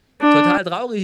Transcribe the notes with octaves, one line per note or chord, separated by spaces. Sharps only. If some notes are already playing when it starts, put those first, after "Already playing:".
D4